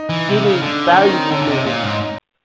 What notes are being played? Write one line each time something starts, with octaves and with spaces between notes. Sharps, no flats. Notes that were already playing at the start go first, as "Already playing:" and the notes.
Already playing: D#4
E3
C3
C#3
D3 D4
C#4
E3
D#3
C4
D3 C#4
C#3
C3 D#4
A#2 D#4
G#2 D#4
D#4